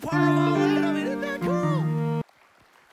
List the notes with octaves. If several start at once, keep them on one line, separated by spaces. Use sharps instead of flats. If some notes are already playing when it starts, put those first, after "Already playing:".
D3 D4 F4
A4
G3 D4 G4
A#3
F3 F4
D#3 D#4
A#3